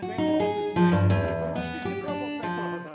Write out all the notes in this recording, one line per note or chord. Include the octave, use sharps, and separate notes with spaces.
F#4
D#4
G#4
F3
G2
E2
B3
G4
D4
F3